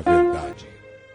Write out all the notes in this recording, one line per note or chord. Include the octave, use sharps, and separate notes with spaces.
F4